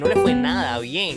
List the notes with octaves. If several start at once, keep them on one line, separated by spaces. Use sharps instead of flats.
B4
G4
B3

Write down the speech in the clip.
no le fue nada bien.